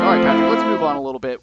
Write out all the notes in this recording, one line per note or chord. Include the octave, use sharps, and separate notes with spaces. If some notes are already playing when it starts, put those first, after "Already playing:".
Already playing: F3 A3 C4
E4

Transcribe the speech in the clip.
All right, Patrick, let's move on a little bit.